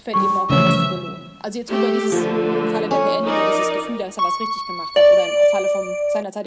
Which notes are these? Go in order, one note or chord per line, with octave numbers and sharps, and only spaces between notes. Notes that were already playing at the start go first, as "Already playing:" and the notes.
G3 C#4 C#6
C#3 E3 F3 A3 C#4 E5
A3 G4
D3 F3 A3
C#4
D#4 A#4 D5
C#6
D5